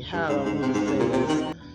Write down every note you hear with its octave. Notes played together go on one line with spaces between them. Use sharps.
G2
G#2
G#2
C3
G#2
G#2
A#2
C3
D#3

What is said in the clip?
How do I want to say this?